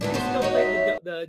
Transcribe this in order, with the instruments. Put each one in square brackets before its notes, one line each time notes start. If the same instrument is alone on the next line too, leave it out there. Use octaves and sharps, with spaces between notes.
[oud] D2 E3 D4
B3 F#4 C5
D#4 F#4 C#5
[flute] E5